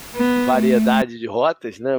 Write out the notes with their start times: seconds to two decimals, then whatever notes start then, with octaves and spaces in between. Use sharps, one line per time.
0.16 B3
0.57 A3